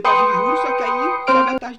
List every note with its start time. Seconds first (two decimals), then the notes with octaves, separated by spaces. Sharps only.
0.04 B4 G5 C6 D#6 C#7
1.27 C4 C5 F6 D7